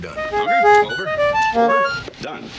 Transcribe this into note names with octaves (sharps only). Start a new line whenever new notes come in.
D#5
G#4
F5
G#4
F#6
D#5
D5
A5
A#3
C#5
F6